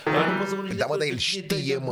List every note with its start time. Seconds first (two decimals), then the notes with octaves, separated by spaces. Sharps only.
0.07 D#3
0.17 E3
0.28 G3